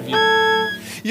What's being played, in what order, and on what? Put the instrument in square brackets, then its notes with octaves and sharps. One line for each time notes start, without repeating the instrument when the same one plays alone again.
[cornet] A4 [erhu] G#6